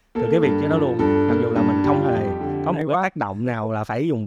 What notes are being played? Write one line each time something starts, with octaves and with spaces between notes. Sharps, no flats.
A#3 A4
G2
F3
G2 A4
A#3
G2
G3 G4
F4
G4
F2
G4
D3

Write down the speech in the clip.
từ cái việc cho nó luôn. Mặc dù là mình không hề có một cái tác động nào là phải dùng